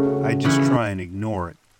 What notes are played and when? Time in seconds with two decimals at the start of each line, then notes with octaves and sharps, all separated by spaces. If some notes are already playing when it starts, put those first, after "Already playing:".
Already playing: C#3 A3 F#4
0.45 C#3 E3 C#4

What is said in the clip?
I just try and ignore it,